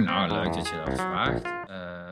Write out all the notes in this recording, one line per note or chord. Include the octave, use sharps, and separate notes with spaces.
C4
G#2
E2
G#4
C2
F#3
A#1
F4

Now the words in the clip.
nou, leuk dat je dat vraagt. Eh,